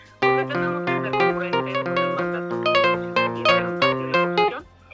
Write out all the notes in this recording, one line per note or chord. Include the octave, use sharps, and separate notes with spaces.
C3 G4
F3
C3 F4
G#4
F3 G4
C3 A#4
C#5
F3
C#5
F3
A#2
D#5
C#5
F3 C5
A#2 C5
D#5
F3 C#5
C3 C#5
F3 C5
G#4